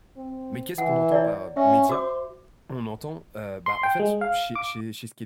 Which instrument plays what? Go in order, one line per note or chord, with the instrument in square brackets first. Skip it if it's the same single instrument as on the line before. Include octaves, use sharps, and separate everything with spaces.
[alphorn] C4
[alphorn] E3 [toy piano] F#5
[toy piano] E4 C#5 D5
[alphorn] C#4 [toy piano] E5
[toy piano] F#4 D6 [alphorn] C5
[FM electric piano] C6
G5
G#3
F5
D6